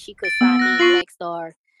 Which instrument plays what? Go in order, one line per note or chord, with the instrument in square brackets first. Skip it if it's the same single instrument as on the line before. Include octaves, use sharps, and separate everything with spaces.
[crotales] A6 D7
[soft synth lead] B3 [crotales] E6
[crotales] F#6 A#6
[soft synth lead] F4 [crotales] C#6 C7 F#7